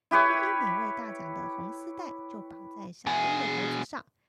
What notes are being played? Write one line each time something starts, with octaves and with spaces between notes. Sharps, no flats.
E4 G4 B4 C#5
B2 G#4